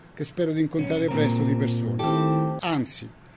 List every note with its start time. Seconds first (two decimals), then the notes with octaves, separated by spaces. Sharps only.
0.79 B1 C#4
1.08 A#2 C4 A#4
1.99 D#3 A3 C4 E4 G4 A4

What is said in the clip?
che spero di incontrare presto di persona. Anzi,